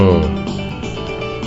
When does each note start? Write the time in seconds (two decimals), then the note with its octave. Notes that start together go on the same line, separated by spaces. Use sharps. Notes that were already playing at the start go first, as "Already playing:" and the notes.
Already playing: G3
0.11 G3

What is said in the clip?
うん。